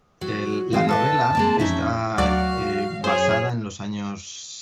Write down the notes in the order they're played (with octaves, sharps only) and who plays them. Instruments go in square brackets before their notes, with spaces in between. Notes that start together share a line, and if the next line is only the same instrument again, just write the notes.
[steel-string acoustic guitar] F#3 F#4
[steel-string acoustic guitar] E3 G#3 C4 [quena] F5
[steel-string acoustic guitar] A4 B4 D#5 [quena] A5
[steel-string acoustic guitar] G#3 A#3 C4
[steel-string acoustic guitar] F2 C#4 E5 [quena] D#4
[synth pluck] D2 F#3 D5 [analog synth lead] F#4 [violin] F5
[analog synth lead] F#2 [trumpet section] G#4 [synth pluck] C5 [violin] C#5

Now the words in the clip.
el- la novela está eh, basada en los años